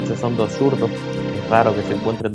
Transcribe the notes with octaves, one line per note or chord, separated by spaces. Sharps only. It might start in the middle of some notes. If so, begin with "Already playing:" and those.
Already playing: C3 E3 G3 D4 C5
A#4
C5
E5
A3 D4 A#5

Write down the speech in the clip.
hecho, son dos zurdos. Es raro que se encuentren